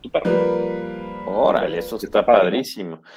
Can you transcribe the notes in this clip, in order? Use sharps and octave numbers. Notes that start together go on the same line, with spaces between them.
F3 G3 A#3 B4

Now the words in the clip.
tu perro. Órale, eso está, padrísimo.